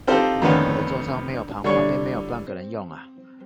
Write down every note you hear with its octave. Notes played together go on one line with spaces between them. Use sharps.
C4 D#4 F4 G4 A4 C5
F2 A2 D3 D#3 B3 C#4
D3 G3 D4 C#5 C#6